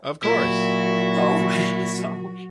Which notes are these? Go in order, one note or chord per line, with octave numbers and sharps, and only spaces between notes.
A#2 F#3 E4 F#4